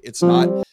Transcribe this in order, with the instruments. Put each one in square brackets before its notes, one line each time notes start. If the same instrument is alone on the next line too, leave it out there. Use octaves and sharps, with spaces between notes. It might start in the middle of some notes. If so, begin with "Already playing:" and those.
[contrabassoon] F3 [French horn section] G3 C4